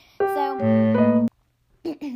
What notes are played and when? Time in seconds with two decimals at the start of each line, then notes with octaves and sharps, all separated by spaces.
0.20 G4
0.60 A2 C#5
0.94 A#3 B4 D#5